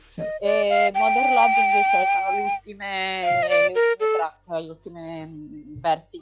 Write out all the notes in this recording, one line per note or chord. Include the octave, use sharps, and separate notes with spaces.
D#5
D5
F5
G5
F5
D#5
D5
A#4
A4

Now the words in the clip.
sì. E Modern Love invece sono le ultime, le, le ultime track, le ultime mm, versi